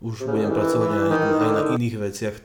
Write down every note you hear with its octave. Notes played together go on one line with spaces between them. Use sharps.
C3
C#3
D3
D#3
E3
E3
D#3
D3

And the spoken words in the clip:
už budem pracovať aj, aj na iných veciach.